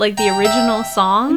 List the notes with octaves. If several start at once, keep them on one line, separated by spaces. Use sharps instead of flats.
G5 A#5
E5 G5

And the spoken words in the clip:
Like the original song?